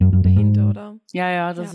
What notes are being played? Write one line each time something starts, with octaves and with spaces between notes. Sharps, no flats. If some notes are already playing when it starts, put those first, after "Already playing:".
F#2
F#2
F#2
G#2